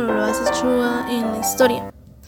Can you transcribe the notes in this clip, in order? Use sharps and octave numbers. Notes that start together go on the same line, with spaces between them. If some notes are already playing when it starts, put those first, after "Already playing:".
Already playing: C3
C2 C5
C5
E2 D5
C4
G2 E5
G5
G2 A5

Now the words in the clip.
lo hace Shua en la historia.